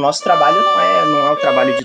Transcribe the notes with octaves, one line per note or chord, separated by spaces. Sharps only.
D5
C#5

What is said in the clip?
nosso trabalho não é não é o trabalho de